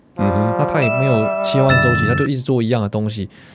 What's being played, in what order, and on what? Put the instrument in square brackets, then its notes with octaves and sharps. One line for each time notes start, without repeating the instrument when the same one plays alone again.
[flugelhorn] F3 [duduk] G3
[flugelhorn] E5 [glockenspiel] E7
[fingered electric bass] F#2 D3 [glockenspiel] E6 A6 E7